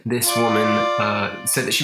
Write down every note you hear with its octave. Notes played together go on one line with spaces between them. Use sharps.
F4 D5